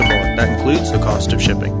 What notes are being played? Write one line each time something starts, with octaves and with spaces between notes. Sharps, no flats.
A6 C#7 F#7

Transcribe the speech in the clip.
or more. That includes the cost of shipping.